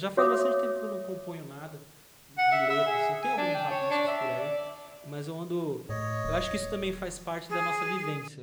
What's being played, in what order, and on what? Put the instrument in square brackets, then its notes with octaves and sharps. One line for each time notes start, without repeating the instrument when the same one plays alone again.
[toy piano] F#4 C#5 E5 F5 D6 D#6
[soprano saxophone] F#5
E5
E5
G#4
G#5
D4
G5
C#5
D4
E5
D5
[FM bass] A2 [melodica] C#5 D#5
[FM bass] D#1
[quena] G#4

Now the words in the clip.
Já faz bastante tempo que eu não componho nada de letra, assim. Tem alguns rabiscos por aí, mas eu ando Eu acho que isso também faz parte da nossa vivência.